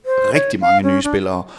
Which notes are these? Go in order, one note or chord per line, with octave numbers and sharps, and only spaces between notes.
C5
C#5
F5
C#4
D4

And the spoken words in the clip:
rigtig mange nye spillere,